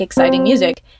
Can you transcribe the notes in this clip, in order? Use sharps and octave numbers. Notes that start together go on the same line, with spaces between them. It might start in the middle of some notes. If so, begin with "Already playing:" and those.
C4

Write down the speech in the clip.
exciting music,